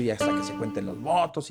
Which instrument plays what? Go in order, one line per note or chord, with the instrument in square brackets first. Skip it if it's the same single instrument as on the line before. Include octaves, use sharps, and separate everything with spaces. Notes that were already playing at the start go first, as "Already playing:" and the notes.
[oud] D4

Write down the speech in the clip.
y hasta que se cuenten los votos